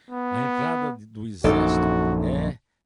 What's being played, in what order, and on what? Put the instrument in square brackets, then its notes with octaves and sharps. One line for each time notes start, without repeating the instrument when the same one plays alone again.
[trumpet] B3
[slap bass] A#1 F#2 [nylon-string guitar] D#4 A4 D5 [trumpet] F#4